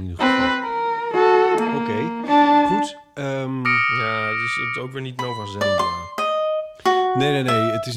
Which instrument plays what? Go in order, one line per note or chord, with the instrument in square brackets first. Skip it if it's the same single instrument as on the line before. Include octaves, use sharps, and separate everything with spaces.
[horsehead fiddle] C4 B4
A#4
F#4 A4
A#3
D4 A5
[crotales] D6 D#6 F6 A#6 C#7 D7
[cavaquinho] B5
D5
C6
D#5
F#4
E5